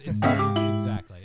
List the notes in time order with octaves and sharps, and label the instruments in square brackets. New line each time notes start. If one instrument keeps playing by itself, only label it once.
[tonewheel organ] G#2
[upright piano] C#2 C#4 E5 [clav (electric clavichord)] B3 D#5 G5
[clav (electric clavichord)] G4 [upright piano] D6
[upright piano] E4 F#7